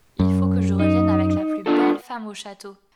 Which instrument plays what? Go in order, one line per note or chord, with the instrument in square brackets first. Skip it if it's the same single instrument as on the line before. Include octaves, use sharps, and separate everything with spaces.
[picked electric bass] F#2
[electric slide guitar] D#4
D4 F4 A4